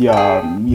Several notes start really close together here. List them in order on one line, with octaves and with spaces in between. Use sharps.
A4 G5 G#4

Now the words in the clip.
il y a, il